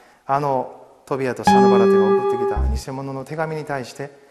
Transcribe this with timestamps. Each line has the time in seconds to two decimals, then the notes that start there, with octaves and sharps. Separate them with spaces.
1.47 G3 G4 G#5
2.56 C2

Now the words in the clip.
あのトビアとサヌバラテが送ってきた偽物の手紙に対して